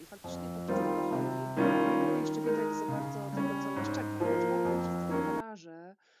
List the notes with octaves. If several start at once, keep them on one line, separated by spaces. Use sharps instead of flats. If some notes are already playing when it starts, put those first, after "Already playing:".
F2
D#3 G3 C4 F4
C3
D#3 G3 C#4 F4
D#3
G#3 D#4 A#4
C#3
G3 C#4
G#2
F3 A#3
F2
D#3 A#3 C#4